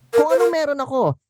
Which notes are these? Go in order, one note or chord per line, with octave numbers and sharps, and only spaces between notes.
A#4
C5
A#4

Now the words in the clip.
kung anong meron ako.